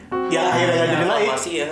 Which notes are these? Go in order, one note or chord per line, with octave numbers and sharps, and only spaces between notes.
C4 F#4
B2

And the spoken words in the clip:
yang Ya, akhirnya nggak ya, jadi naik, ya.